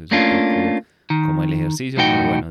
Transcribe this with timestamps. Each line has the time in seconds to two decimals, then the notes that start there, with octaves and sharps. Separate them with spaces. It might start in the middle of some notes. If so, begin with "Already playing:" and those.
0.11 A3 A#3 C#4 D4 F4
1.10 D#3
1.97 B1 E2 A2 D#4 F#4 G5